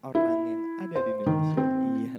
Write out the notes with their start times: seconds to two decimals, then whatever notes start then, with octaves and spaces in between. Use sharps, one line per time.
0.15 E4
0.96 C5
1.26 D#3
1.57 C4